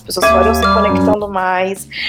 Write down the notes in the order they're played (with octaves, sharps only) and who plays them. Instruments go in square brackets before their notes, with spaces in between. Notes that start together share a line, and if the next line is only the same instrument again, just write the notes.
[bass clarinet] D#2 [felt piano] E5 G#6 D#7 [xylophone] D6
[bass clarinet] G3 [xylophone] D6 F6
[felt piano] F#2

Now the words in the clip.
pessoas foram se conectando mais,